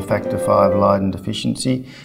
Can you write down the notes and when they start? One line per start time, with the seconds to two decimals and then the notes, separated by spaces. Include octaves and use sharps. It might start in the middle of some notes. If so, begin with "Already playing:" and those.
Already playing: D4
0.08 F2 B3
0.24 F2 C4
0.40 F3 D4
0.51 F3 D4
0.62 G4
0.72 B4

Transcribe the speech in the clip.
factor V Leiden deficiency,